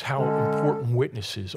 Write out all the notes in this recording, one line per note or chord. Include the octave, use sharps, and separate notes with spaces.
D3 G#3 C#4 A4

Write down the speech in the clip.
how important witnesses